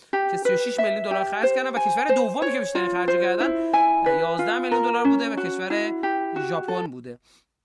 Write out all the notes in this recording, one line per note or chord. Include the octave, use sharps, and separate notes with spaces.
G4
B4
E5
G4
C5
G#5
C5
C#5
F4
C5
E4
G#5
B4
F4
A#4
C#4
F#4
E4
G4
F#4
A4